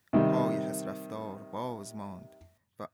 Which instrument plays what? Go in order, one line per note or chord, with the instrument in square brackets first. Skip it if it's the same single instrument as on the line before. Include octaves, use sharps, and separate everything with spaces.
[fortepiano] C3 D#3 G3